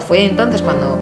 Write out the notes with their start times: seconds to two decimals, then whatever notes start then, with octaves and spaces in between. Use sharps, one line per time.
0.09 F2 D5
0.30 D4
0.37 D5
0.50 F2
0.64 C5
0.70 G3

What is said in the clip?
fue entonces cuando